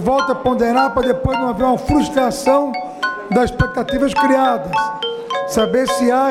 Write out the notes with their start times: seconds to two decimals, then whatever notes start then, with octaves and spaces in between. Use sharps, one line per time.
0.18 A5 C6 F6
0.46 C5
0.75 F5 A#5 F6
1.03 C5
1.32 F5 A#5 F6
1.60 C#5
1.89 F#5 A5
2.17 C#5
2.46 F#5 A5
2.74 F#5
3.03 C6 F#6
3.32 F#5
3.60 C6 F#6
3.89 C#5
4.16 A5 C#6 F#6
4.45 C#5
4.73 A5 C#6 F#6
5.03 A#4
5.30 C#5 F#5 C6
5.59 A#4
5.88 C#5 F#5 C6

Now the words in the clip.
volto a ponderar para depois não haver uma frustração das expectativas criadas saber se há